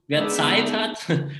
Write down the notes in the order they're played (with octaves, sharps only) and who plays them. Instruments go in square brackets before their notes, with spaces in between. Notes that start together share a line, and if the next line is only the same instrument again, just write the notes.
[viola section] G#3 B3 D4 D#4 E5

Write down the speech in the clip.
Wer Zeit hat,